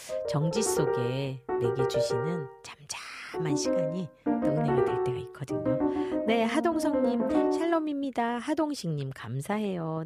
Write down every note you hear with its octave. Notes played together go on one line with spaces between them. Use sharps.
C5 D#5
A#4 D5
A4 C5
A4
G4 A#4
F#4 A4
G4 A#4
G4 A#4
F#4 A4
G4 A#4
G4 A#4
A#4 D5
G4 A#4
F#4 A4
D4 F#4
C4 D#4
A#3 D4
C4 D#4
A#3
F#4 A4
G4 A#4
F#4 A4
D#4 G4
C4 D#4
D4 F#4
D4 F#4
C4 D#4
A3 C4
A#3
D#4
D4
C4
A#3
A3 C4
D#4
D4 F#4